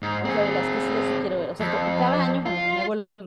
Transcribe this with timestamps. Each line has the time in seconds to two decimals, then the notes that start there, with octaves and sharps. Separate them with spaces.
0.02 G#2
0.25 C4 G#4
1.60 F2
2.46 F4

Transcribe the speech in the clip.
o sea, de las que sí o sí quiero ver. O sea, como cada año como que me hago el,